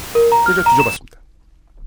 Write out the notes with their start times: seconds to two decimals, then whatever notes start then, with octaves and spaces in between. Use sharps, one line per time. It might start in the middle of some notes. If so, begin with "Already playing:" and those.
0.15 A#4
0.32 A#5
0.46 F6
0.66 A#5
0.80 E7